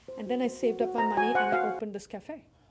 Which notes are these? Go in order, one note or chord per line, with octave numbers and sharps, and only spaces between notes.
C5
F#4
C5
F#4
F#4
C5 A#5
F#4 G#5
C5 F#5
F#4 F5